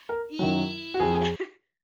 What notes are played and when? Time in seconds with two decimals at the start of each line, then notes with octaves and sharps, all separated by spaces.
0.09 A#4
0.39 F#2 D#3 F#3
0.94 F#4
1.00 F2 F3 G#4
1.15 G#4